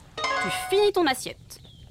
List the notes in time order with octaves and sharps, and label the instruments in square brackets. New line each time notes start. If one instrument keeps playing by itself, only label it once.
[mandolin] D#5
C6
C#5
F#5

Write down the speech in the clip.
Tu finis ton assiette.